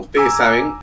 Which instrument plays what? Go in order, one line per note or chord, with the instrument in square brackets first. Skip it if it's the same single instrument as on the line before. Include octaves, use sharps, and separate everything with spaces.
[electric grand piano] G#5 A#5 D6 E6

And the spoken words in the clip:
ustedes saben,